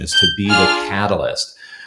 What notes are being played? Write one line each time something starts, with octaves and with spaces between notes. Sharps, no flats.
G6
D4 F4 G#4 F6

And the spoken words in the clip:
is to be the catalyst